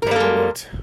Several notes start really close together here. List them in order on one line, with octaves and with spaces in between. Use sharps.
A#4 G3 A#3 A4 G#3